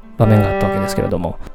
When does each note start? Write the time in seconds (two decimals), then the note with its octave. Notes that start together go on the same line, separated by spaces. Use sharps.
0.21 G3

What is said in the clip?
場面があったわけですけれども、